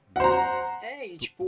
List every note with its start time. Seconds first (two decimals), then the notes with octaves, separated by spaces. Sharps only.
0.16 F#5
0.20 C5
0.24 A#5